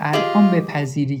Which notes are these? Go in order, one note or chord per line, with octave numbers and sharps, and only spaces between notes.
F4 G4 G#4 D#5